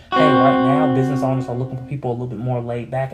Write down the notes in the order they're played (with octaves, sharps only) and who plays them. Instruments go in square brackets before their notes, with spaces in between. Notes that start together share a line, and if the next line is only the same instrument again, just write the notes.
[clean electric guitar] C4 F#4